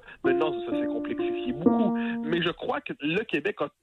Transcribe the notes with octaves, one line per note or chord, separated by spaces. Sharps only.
F4
D4
F4
A#3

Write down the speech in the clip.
Maintenant, ça s'est complexifié beaucoup. Mais je crois que le Québec